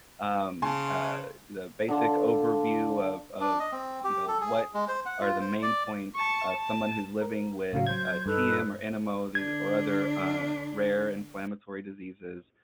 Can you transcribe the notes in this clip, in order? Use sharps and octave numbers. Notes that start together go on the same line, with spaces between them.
C#3 G#5 A5 C6
D3 D4 F4
D4
D#5
C4
G4
A4
G#4
G#3
C5
F#5
F4
C5
D5
A5 C#6
A5
A#4
A2 C#3 F#3 F5
F#3 C5 G6 G#6
G2 D#4 A4 B4
D3 D4 G#6